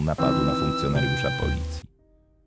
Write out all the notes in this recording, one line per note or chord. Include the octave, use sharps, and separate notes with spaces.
D#3 E3 C4 E6
C3 G5
D#2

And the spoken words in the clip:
napadu na funkcjonariusza policji.